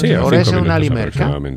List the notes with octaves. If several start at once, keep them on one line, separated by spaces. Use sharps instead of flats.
D#3
F3
F3
A#2
G#2
F#2
G#2
A#2
C#3